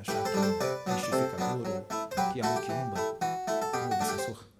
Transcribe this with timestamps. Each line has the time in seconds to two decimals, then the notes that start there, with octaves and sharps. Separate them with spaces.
0.08 A2 G4 B4
0.25 A4 C5
0.34 G3 D4
0.42 A4 C5
0.61 C3 B4 D5
0.87 F#3 B3 D4
1.03 D5
1.12 C3 A4 C5
1.38 F#3 B3 D4
1.65 F#3
1.90 A3 E4
2.11 C5
2.17 F#3 G4 B4
2.43 A3 E4 F#4 A4
2.56 G4
2.69 E3
2.96 A3 E4
3.21 E3 F#4
3.47 A3 E4
3.62 A4
3.73 B2 G4
3.91 F#4
4.00 A3 D4
4.09 G4
4.18 C5